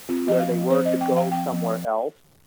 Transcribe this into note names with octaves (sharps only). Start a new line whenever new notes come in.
C4 F4
F3 D#5
F5
F3
C4 C5
D#5
C4
G5
F3
F5
C4 G5
F3